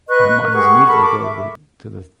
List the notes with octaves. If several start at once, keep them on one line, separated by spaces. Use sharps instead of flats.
B4 D#5 C#6 F#6
A#4
G4 G#4 F#5 C#6
A4 A#4 B5 C#6
D6
E5